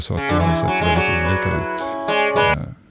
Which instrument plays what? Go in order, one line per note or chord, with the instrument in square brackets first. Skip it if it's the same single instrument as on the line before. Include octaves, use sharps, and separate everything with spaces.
[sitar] C#3
D3
[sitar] E3 [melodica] E4
[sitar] F#3 [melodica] C#4
[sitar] G#3
[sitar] F#3 [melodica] D5
[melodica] B4
E4
C#4
[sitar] G#3 [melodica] D5
[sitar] G#3 [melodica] B4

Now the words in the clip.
så att det har sett väldigt olika ut eh,